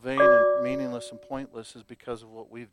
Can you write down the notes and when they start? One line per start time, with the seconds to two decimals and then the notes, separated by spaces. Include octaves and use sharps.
0.18 F#4 D5 D6